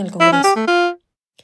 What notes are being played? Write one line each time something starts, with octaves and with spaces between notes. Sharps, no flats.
E4
C#4
G4
A3
F4